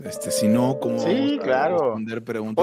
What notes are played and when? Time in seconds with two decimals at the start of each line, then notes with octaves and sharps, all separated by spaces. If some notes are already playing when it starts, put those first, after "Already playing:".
0.05 A4 D#5
0.16 D5
0.25 A3 C5
0.38 D5
0.44 A4
0.62 A4
0.81 D4 C5
0.99 D4 A#4
1.19 A3 A4
1.37 D4 A#4
1.56 A4 G5
1.69 G5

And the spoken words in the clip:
Este, si no, ¿cómo Sí, vamos a claro. responder preguntas?